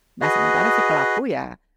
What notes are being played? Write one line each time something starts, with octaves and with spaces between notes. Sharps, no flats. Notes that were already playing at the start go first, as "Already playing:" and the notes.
F#4 G#4 B4 D#5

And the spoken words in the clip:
Nah, sementara si pelaku ya